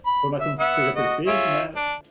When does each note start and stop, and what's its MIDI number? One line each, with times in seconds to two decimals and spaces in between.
0.06 0.27 83
0.41 0.52 76
0.60 0.90 59
0.60 0.90 76
0.60 0.90 78
0.96 1.16 66
0.96 1.16 75
1.27 1.62 61
1.27 1.62 65
1.27 1.62 76
1.76 1.94 62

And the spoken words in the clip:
por mais que não seja perfeito, né?